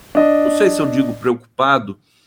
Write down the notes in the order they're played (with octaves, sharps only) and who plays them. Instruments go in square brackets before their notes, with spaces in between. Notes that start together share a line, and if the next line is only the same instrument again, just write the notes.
[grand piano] D4 D#5